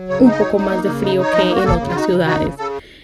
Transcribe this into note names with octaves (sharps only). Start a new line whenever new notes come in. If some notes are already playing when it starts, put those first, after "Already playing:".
Already playing: F#3
C#3 C#5
D#4
D#5
F#3 C#5
D#4
A#3
C#3
D#4
D#4 C#5
F3 D#5
A#3
F#4
A#3 A4
C#3
F4
D#4 F#4
C#3
D#4 F#4
C#3
C#3 A4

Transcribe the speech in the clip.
un poco más de frío que en otras ciudades.